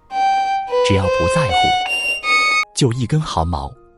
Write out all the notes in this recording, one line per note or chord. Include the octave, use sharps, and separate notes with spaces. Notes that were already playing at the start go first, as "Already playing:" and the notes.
G5
B4
C5
F#5
F7
D#6 C#7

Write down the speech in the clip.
只要不在乎，就一根毫毛